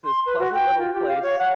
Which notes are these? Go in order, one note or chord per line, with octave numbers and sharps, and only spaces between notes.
C6
B4
F#4
G5
F4
G4
F5
C#5
F#5